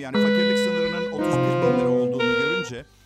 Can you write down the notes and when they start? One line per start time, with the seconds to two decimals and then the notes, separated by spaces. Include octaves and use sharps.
0.14 G#3 B4
1.19 F3 D#4
1.33 C3
1.62 B3 B4
2.19 A#4